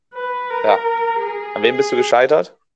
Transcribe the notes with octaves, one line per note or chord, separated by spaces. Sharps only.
B4
A#4
G#4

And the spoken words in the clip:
ja. An wem bist du gescheitert?